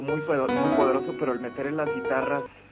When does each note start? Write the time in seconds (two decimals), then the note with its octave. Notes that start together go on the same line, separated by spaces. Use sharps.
0.08 A#4
0.49 B3
0.56 C#4
0.64 D#4
0.72 E4
0.80 F#4
1.86 A#4
2.05 A#4
2.22 B4